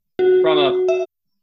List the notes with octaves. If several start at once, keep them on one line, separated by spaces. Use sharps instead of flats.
F#4
E5